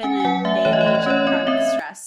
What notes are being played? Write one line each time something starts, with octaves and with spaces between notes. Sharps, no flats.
C#4 G#5
G#5
F#3 F#5
A3 E5
E3 C#5
D#5
C#5
A3 D#5
C#5
D#5
C#4 C#5
C4 D#5
C4 E5